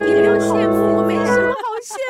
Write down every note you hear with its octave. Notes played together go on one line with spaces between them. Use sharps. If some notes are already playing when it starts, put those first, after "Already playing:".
Already playing: A2 E3 G#3 G#4
A4
C#5
A2 E3 G#3 B4